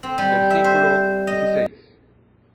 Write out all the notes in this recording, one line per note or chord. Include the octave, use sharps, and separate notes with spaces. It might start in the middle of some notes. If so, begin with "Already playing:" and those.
C4
G3
E5
C5
D#5